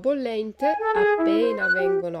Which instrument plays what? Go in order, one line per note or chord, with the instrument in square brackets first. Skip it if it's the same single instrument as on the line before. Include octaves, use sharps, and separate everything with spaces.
[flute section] G#5
A4
G#4
E4
C5
F#6
G4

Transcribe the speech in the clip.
bollente, appena vengono